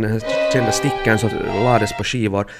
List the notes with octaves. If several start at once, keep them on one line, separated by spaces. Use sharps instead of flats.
C#4 B4 C5 D#5 B5
G4 G5 G#5
E5 F5 A#5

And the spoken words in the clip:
den här kända sticken som lades på skivor.